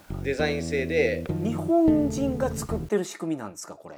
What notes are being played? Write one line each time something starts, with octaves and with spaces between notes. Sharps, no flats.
F#1
E2
F#2 D#3 F3
E1 D#2 C#3 A3
E1 D#2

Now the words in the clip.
デザイン性で、日本人が作ってる仕組みなんですか、これ？